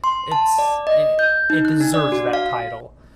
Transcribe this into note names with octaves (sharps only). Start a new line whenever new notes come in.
C6
A5
D5
D#5
G6
D#4
F#6
D4
D5
F#4
F5